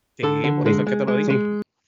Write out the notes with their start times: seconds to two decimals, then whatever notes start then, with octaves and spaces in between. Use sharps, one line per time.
0.23 D3 A4
0.44 D3
0.66 G#3
0.87 G#3
1.08 G#3
1.30 G#3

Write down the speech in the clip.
Sí, por eso es que te lo digo. Sí.